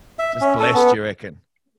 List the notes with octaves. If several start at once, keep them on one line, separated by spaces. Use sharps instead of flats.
E5
C#4
A4
B3